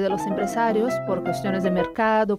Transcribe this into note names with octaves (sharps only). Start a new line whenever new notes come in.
D#3 G#5
A5
G3 C4 F4 D#5
F5
D#3 E5
G3 C4 F4
C3 E5
F3 A3 C4
C3 F5
F3 A3 C4 E5
E3 D#5
B4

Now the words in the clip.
de los empresarios, por cuestiones de mercado,